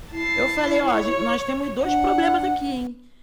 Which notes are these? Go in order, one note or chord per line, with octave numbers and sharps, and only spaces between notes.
E4 A5 C7
C#5
D4 F#5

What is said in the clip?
Eu falei, ó, nós temos dois problemas aqui, hein?